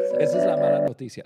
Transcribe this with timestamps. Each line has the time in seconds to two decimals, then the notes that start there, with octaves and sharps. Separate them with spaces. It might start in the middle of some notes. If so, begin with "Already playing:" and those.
Already playing: G3 F#4 B4 C#5
0.11 B3 D5
0.33 D4 E5
0.57 G3 D5